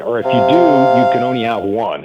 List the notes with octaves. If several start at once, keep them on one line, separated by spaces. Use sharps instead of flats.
C3 F5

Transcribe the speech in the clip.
Or if you do, you can only have one.